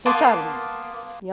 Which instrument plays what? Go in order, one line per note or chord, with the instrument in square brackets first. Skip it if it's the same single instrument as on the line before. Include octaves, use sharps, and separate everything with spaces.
[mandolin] A#3 B3 A5 C6